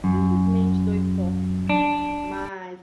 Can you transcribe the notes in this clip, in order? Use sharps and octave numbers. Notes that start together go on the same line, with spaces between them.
F#2
D4